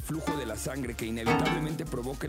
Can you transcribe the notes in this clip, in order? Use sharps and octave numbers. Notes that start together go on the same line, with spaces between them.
D4
D#3 E3 B3 C#4 A4 A#5
A4 C#5 F#5 G5